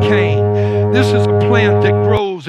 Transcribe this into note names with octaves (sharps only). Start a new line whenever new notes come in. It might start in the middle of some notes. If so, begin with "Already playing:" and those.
Already playing: G#2
G#2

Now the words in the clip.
cane. This is a plant that grows